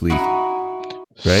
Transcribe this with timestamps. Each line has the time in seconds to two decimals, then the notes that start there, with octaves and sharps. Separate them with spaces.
0.10 D#4 E4 F#4